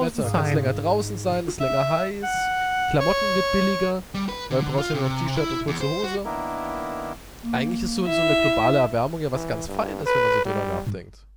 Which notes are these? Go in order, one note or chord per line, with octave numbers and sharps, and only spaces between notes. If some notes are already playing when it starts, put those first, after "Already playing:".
G#2 F5 D#6
E5
F#5
C#5
G3
B4
D3
F4
C3
E4
E2
C5
F#4
D#3 A#3 B3 D4 E4 A#4
A#3
E4 E5
E3
G2
B4
G3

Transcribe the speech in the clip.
Wetter. Kann es länger draußen sein, ist länger heiß, Klamotten wird billiger, weil du brauchst ja nur noch T-Shirt und kurze Hose. Eigentlich ist so, so eine globale Erwärmung ja was ganz Feines, wenn man so drüber nachdenkt.